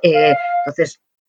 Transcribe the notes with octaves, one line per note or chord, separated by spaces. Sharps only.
F5
F5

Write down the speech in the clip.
Eh, entonces,